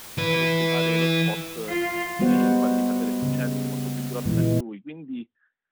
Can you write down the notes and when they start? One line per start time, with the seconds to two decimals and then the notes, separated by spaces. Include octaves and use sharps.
0.18 E3 B4
1.69 F4
2.19 G3 G#3 B3 F#4 C5 F#5
3.22 C#3
4.26 A#2 E3 G#3